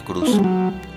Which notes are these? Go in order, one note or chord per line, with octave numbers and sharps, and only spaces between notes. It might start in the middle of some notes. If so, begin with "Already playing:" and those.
D#4
B3
G#3
G3
F#3